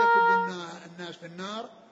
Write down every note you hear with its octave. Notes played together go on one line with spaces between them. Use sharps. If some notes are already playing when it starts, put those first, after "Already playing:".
Already playing: A#4